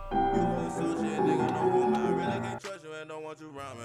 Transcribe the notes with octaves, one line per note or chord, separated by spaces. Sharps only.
C2 G5
A#2 F3
E2
C#3 E3
C#2
C3 D#3 F#3 G#5
B1 A5
B2 F#3 G#5
D2 G#5
C3 F3
A#1